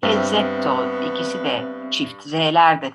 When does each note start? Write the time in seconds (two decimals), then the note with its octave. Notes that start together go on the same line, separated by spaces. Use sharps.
0.03 G2 B3 C4 E5 F6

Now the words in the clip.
pezzetto ikisi de çift Z'lerde,